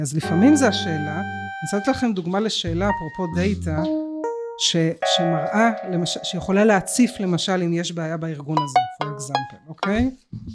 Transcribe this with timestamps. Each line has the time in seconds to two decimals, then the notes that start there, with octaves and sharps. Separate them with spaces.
0.23 G2 G#3 F#4 G5
2.67 G#1
2.89 A#5
3.32 F2
3.78 D#4
4.24 A#4
5.02 C#5 D#5 E5 F#5 G5
8.57 B5
8.76 F#5
9.01 G#3
9.35 G#5
9.83 G3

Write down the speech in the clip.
אז לפעמים זה השאלה. אני רוצה לתת לכם דוגמה לשאלה, אפרופו דאטה, ש, שמראה, למשל, שיכולה להציף למשל אם יש בעיה בארגון הזה, for example, אוקיי?